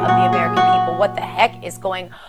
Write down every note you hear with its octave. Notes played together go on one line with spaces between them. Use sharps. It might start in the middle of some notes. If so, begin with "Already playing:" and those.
Already playing: A#2 F#3 G#4
F#4
G#4
F#4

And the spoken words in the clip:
of the American people. What the heck is going